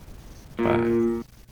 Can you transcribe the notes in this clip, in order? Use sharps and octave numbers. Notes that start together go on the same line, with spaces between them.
A#2